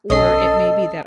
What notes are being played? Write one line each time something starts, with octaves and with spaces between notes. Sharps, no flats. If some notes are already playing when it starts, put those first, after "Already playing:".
B1 C#4 A4 D#5 C7